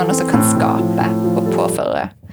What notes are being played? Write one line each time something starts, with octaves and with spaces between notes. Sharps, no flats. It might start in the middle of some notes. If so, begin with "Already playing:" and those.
Already playing: E3 A4
C4
A2
A2
F3
A2
F3
G3 A4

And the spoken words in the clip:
man også kan skape og påføre